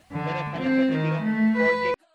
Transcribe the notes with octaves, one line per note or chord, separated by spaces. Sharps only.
D3
C4
D#3
A3
B4